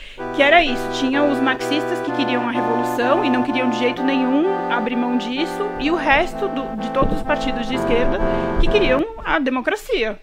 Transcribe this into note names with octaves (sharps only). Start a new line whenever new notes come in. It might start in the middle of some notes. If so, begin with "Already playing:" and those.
B2 B3 E4 G4 B4
B2 B3 E4 G4 B4
B2 B3 E4 G4 B4
B2 B3 E4 G4 B4
B2 B3 D4 F4
B2 B3 D4 F4
B2 B3 D4 F4
B2 B3 D4 F4
F3 B3 D4 G4
F3 B3 D4 G4
F3 B3 D4 G4
F3 B3 D4 G4
E3 A3 C4
E3 A3 C4
E3 A3 C4
E3 A3 C4
E2 C3 F3 A3 E4
E2 C3 F3 A3 E4
E2 C3 F3 A3 E4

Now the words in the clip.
que era isso. Tinha os marxistas que queriam a revolução e não queriam de jeito nenhum abrir mão disso, e o resto do, de todos os partidos de esquerda que queriam a democracia.